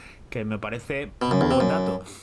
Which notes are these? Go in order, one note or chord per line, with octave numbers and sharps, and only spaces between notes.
B2
F#2
E2
C3
F#2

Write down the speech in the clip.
que me parece muy buen dato.